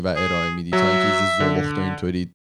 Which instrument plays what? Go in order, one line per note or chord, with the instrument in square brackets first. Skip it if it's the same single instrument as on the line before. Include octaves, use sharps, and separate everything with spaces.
[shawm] G#4
[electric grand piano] F#3 [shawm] E5
[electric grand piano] D3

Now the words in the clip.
و ارائه میدی تا اینکه as is زمخت و اینطوری